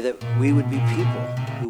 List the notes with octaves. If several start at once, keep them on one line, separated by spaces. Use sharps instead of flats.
A#2
B2
A#2
C3
B2
C3
C#3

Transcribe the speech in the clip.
that we would be people who